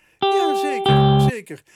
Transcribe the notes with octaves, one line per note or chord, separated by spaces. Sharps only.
G4
C#2 G4